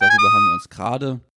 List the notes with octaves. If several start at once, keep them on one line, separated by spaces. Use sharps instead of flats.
G5
G#5
D#6